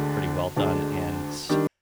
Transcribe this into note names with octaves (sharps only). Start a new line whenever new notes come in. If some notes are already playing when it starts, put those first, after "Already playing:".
Already playing: D2 D3 G#3 D4
D2 D3 G#3 D4
D#3 G3 D4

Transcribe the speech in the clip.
pretty well done and